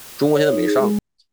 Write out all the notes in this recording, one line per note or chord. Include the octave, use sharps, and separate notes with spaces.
C#5
D#4
G#4
G#3